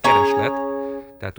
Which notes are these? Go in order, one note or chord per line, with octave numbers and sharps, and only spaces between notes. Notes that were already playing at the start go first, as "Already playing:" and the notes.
C#4 G#4 A#5